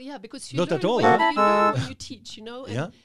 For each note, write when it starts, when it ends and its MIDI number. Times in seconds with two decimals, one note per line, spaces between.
1.02 1.16 58
1.02 1.16 66
1.02 1.16 69
1.02 1.15 78
1.19 1.30 64
1.19 1.30 81
1.19 1.30 83
1.36 1.69 56
1.36 1.70 69
1.36 1.69 88